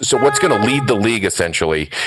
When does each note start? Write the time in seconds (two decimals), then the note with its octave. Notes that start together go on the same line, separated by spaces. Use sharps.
0.12 G#4